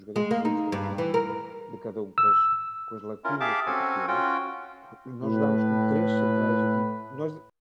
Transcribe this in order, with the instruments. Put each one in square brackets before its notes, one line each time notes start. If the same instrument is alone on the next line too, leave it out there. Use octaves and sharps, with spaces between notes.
[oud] G#3
A#3
D#4
G2
E3
A#4
[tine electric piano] E6
[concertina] C#4 E4 F4 A#4
G4 G#4 E5 F5 A5 D6
C4 C#4 F#4 A4 G#5
C#4 F4 F#4 G5
[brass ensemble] A2 B4